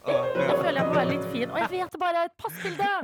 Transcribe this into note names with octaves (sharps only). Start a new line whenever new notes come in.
C#5
C5
F#3 B4
C#3 C#5
C#3 D5
F#3 D#5
F#3 D5
C#3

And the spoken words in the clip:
Ah, ja. Jeg føler jeg må være litt fin. Og jeg vet det bare er et passbilde!